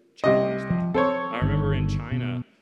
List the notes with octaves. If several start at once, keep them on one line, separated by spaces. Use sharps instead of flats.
C2 C3 D#5
F3
C4 A4 C5 C#5
G1 D#3
B2